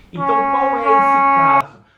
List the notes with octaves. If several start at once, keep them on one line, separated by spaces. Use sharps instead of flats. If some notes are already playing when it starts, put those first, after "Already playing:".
C#4
C#4